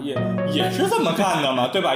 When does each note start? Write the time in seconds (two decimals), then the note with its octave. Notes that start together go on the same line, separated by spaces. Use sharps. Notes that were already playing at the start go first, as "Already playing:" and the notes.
0.16 A#2 F#3 D#5
0.38 C#5
0.60 F#4